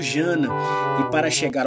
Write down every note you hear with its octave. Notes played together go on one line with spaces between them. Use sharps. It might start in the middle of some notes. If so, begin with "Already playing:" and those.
Already playing: C#3
D3 D4 G4 B4
D3
C#3
B2
C#3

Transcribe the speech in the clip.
jana, e para chegar